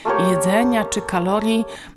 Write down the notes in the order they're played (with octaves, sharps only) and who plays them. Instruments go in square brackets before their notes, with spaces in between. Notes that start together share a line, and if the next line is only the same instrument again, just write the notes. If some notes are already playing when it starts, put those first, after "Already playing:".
[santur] A3 A#3 G4 C#5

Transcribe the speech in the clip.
jedzenia czy kalorii